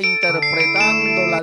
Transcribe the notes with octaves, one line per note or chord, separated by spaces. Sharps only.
A4 D7
D7
D3
C7
E4
D7
D7
A3 E7
A4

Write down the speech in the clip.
interpretando la